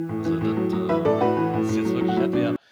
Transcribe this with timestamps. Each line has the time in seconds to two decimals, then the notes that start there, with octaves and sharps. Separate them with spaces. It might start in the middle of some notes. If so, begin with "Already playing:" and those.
Already playing: E3
0.09 A2
0.25 E3
0.41 A2
0.57 F#3
0.73 F#3
0.89 E3 B4 E5
1.05 A2 A4 D5
1.21 A2 F#4 B4
1.37 E3
1.54 A2
1.69 A2
1.85 F#3
2.01 F#3
2.08 F#4
2.17 F#3 E4
2.33 B2 D4